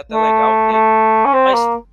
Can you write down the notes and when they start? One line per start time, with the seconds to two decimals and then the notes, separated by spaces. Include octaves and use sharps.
0.12 A3
0.72 A3
1.25 C#4
1.33 C4
1.53 A#3